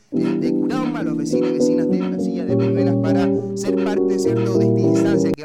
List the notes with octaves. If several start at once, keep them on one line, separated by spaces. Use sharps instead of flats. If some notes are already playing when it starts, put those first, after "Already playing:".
E3 G3 B3 D4
E3 G3 B3 D4
E3 A#3 D4
E3 A#3 D4
E3 B3 D4 F#4 B4
E3 B3 D4 F#4 B4
F#3 A#3 C#4
F#3 A#3 C#4
A#2 G3 C#4 G4 C#5
A#2 G3 C#4 G4 C#5
G3 C#4 G4
G3 C#4 G4
G3 C#4 F#4 A#4
G3 C#4 F#4 A#4
A#2 G3 A#3 E4 A#4
A#2 G3 A#3 E4 A#4
E3 G3 C#4 E4 A#4
E3 G3 C#4 E4 A#4